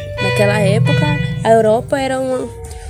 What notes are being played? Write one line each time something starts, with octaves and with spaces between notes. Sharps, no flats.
B2 B4
B2
C3 E3
B2 D3
D3 F3 B4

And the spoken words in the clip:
naquela época a Europa era uma